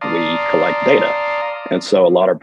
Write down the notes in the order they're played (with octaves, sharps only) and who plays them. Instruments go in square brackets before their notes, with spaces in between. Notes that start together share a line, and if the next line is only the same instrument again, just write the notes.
[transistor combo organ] D5 F5 A5 A#5 C6 D#6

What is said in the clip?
we collect data. And so a lot of